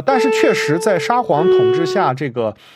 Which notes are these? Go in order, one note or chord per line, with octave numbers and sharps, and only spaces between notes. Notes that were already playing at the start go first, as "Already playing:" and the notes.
A4
F#4